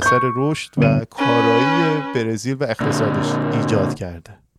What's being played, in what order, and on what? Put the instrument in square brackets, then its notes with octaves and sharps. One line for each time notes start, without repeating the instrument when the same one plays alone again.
[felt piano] C#6 G6
G1 D#7
[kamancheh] C#4 B4
[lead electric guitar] A#2 D3